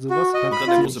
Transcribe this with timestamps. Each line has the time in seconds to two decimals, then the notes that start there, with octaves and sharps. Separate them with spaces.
0.10 F#4
0.34 D#5
0.52 B5
0.68 F4